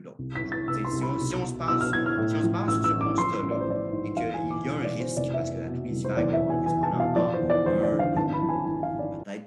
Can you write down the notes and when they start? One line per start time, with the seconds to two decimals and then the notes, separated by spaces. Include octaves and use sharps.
0.19 C2
0.35 B6
0.44 C2
0.52 A6
0.68 C2 E6
0.85 C6
0.93 C2
1.02 B5
1.18 B1
1.43 B2
1.68 B2 E6
1.81 F6
1.93 B2 G#6
2.06 F6
2.18 A2
2.43 F3
2.67 A1 E6
2.84 E6
2.92 A1
3.01 D6
3.18 F3 C6
3.42 A1
3.51 D5
3.61 C5
3.67 F3 D5
3.92 G#2
4.17 E2 F5
4.34 G#5
4.42 E2
4.51 D6
4.67 E1
4.84 D5
4.92 B2
5.00 C5
5.17 F1 D5
5.34 E5
5.41 F1
5.66 B2
5.92 F1
6.05 C5
6.17 E2 D5
6.33 E5
6.41 B2
6.50 G#5
6.66 E2 G#5
6.83 A5
6.92 B2
7.00 F5
7.16 F3 D5
7.34 C5
7.42 E2
7.50 D5
7.66 E2 C5
7.83 D5
7.92 D3
7.99 F5
8.16 G#1 A5
8.33 B5
8.42 F3
8.49 G#5
8.66 G#1 G#5
8.83 F5
8.90 G#2
8.99 D5